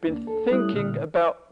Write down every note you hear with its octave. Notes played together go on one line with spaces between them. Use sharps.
D2 A#3 D4
A4
G3 A3 C#4 E4 D#6 F#6
A#2 D3 F6